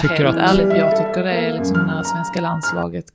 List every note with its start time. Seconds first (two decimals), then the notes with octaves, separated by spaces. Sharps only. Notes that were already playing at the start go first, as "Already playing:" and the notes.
0.04 F6
0.23 E3
0.47 G3
0.70 E5
0.91 A4
1.06 E5
1.31 A#3
1.58 F#2
1.75 F6
2.05 A#5
2.63 F6